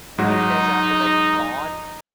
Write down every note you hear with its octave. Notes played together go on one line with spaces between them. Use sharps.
G#2 F#3 D#4 F#4